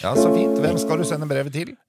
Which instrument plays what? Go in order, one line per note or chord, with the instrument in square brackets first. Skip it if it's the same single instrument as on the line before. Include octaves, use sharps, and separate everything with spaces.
[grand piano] A3 C#4 F4